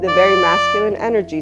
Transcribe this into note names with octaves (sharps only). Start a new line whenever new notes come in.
D5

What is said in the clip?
the very masculine energy,